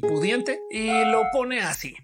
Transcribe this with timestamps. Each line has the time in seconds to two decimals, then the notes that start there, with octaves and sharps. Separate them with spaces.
0.03 G#4
0.88 F5 F#5 E6